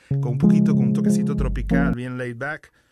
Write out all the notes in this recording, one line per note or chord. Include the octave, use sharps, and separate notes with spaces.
C#3
F3 G#3
C#3
F3 G#3
G1
F3 A#3 C#4